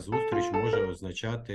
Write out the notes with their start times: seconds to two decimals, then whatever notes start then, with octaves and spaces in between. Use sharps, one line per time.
0.12 A4
0.32 F4
0.54 A4
0.73 A#4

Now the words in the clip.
зустріч може означати,